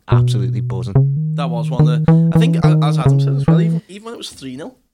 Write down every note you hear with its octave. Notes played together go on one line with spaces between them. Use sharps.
B2
C#3
D#3
E3
D#3
D#3
E3
E3
D#3
C#3
E3